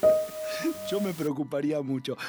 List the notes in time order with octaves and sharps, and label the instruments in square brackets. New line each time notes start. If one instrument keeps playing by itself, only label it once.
[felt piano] D#5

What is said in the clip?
Yo me preocuparía mucho.